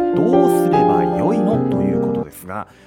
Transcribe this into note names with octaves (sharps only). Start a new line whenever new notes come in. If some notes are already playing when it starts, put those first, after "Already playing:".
Already playing: D4 F4 F5
F3
F3 G4 G5
D4
F3 G#4 G#5
F3
D4
A#3
C3
G3
A#3